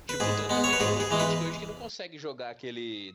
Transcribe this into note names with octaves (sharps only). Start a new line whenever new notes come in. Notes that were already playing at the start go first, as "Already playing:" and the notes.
B4
G#2 G#4
G#3 B3
C#5
B4
G#2 G#4
G#4
E3 G#3
B4